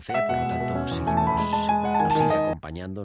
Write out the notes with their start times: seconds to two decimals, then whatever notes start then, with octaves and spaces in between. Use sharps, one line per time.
0.09 F#5
0.13 G#3 E5
0.29 B2 F#5
0.45 G#3
0.60 B2
0.75 C#4
0.91 E2
1.07 A3 G#5
1.17 E2 A5
1.27 B5
1.37 G#3 B5
1.53 G#3 A5
1.69 G#3 G#5
1.84 G#3 F#5
1.95 A5
2.00 D#3 G#5
2.11 D#3 A5
2.20 G#5
2.30 D#3 D#5